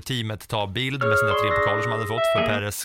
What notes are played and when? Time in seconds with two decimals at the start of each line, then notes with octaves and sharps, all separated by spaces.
1.01 G#4 C#5 F6
1.31 D5 C6 C#6
1.50 D4 E6 A#6
2.17 E5
2.38 A#3 G#4 D#5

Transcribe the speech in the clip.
teamet ta bild med sina tre pokaler som man hade fått för Perez,